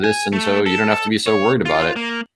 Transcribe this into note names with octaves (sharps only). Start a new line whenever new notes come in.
G#5
A3
A4
C#5
F4
A#3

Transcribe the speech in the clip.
this. And so you don't have to be so worried about it